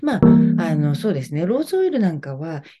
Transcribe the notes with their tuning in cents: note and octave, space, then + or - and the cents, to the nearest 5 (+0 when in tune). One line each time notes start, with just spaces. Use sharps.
E3 +5 G3 +15 A#3 +0